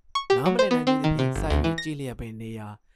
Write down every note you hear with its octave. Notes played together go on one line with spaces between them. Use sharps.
C#6
G4
F#3
C5
B3
C4
D#3
C3
G1
D2
E3
A#6